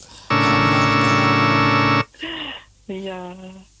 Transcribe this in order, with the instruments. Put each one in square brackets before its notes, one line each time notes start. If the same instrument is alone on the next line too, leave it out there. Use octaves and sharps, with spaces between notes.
[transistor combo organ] A2 C#3 D4 A#4 C#6 E6